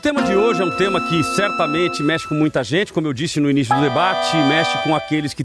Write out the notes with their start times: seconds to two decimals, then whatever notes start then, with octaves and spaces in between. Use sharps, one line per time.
0.17 A#3 C4 F4 E6
3.71 B3 D5 E5 G5 G#5 E6 G#6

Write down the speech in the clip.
tema de hoje é um tema que certamente mexe com muita gente, como eu disse no início do debate, mexe com aqueles que